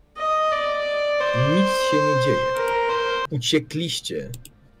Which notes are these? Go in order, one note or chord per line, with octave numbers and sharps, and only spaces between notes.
D#5
D5
C5
A#4
C5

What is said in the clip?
Nic się nie dzieje. Uciekliście